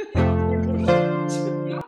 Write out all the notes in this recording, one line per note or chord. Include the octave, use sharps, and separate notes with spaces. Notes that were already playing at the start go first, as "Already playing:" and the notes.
F2 C3 F3 A3
D3 F3 D4 F4 C5